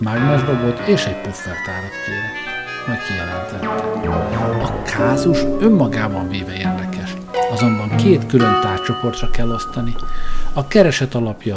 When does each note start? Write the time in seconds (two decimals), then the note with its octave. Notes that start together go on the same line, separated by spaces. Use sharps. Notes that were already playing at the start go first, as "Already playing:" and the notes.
0.16 D2 A#2 F#3 G#6
0.47 D#5
0.79 G2
1.38 F4
1.53 B5
1.67 A#5
1.92 C#5
2.11 A5
2.34 D4
2.46 G5
2.66 G#4
2.86 A5
2.99 G#4
3.19 F5
3.63 A3
4.03 E2
4.32 A#2
4.60 G#1
4.97 C#2 G2 C3 F4 D5 E7
6.65 F#3
7.34 B4 F#5 A#5
7.59 E6 C#7
7.90 A2 D#3 A#3
8.40 F#4 D#6 F#7